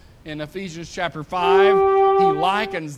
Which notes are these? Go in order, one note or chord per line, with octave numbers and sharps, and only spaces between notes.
G4